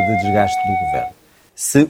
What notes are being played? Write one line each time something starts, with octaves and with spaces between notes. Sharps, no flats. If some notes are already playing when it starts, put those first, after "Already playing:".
Already playing: F5
F#5